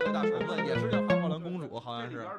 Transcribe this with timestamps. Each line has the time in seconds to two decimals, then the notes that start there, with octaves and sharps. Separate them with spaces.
0.01 B4
0.06 G#3 C5
0.23 F3 A4
0.41 G#3 A#4
0.58 F3 A#4
0.75 A#2 B4
0.93 G#3 C5
1.10 F3 C#5